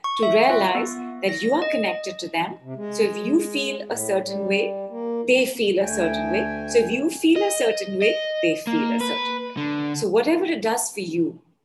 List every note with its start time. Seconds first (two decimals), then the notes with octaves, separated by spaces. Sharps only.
0.04 C#6
0.23 E5
0.50 F4
0.75 B3
1.29 A#6
1.62 D#5
2.62 C3
2.76 G#3
3.33 G#3
3.89 A2
4.24 G3
4.90 A#3
5.83 D2 A3 G5 G#5
7.36 D#5
8.02 D#5
8.67 A#3
9.01 B4
9.57 D3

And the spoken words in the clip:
to realize that you are connected to them. So, if you feel a certain way, they feel a certain way. So, if you feel a certain way, they feel a certain way. So, whatever it does for you,